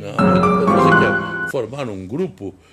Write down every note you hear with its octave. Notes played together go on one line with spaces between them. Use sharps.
G#1 F#2 C#3 F#3 E6
D6
G#2 E3 G3 C4 F4 C#6
C6
F#6